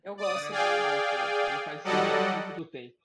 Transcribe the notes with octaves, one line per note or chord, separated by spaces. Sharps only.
D5 D#6
G#4 D5 F5 G5 G#5
F#3 G3 A4 D5 D#5 F#5